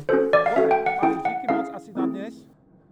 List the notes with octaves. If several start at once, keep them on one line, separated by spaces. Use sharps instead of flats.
C#4 F#4 A4 C5
D5
F5
C#4 F#4 A4 E5
G5
F#5
C#4 E4 G#4 G5
F#5
C#4 E4 G#4 F5
A3 C4 E4 G#4